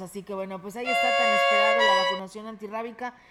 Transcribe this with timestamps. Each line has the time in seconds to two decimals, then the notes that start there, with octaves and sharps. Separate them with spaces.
0.85 C#5 F5
1.79 B5